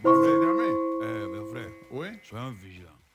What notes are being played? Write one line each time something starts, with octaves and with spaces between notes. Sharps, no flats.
E4 C5 C6 C#6